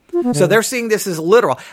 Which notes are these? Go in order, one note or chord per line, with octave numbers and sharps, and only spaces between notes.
F4
B3
D3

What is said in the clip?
So they're seeing this as literal.